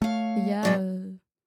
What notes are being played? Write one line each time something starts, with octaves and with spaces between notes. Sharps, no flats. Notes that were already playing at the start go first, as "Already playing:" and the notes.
A3 C#5 F5
B2 F#3 C#5 D5